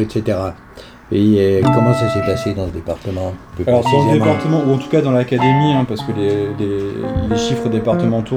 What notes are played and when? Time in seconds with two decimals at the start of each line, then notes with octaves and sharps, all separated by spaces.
1.63 C3 D4 E5 A5
3.84 E5 A#5
4.22 C4 D4 F#4 G#4 C#5
5.38 F#2 G3 D4 E4 F5 A5
5.99 C#3
7.03 C4
7.31 A#3
7.92 F3